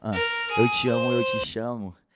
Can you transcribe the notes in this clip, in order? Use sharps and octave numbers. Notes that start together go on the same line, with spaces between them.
A#4
G#4
C5